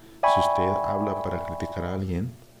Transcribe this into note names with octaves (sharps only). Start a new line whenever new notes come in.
D5 E5 G5 G#5 B5 C#6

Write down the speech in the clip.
si usted habla para criticar a alguien,